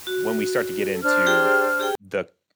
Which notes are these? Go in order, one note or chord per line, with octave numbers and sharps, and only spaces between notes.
F#4
A4
D4 C5 F6
G4 G#4 G5
G4 G#4 G5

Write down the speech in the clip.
when we start to get into the